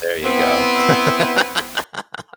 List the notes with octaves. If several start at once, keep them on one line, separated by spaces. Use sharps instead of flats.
B3 C4 E4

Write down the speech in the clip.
There you go.